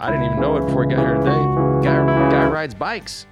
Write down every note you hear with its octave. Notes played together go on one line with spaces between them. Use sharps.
C#2 E4
C#3 E3
C#2
C#3 E3
C#2 F#4
C#3 E3
C#2 E4
E4
C#3 E3
E4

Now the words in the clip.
I didn't even know it before I got here today. Guy guy rides bikes.